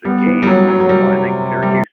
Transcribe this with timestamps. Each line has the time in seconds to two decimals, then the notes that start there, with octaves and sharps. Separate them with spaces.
0.05 G3 B3
0.26 E3
0.42 G3
0.47 F#3
0.68 F#3
0.80 F#3
0.89 C3 G3
1.62 G3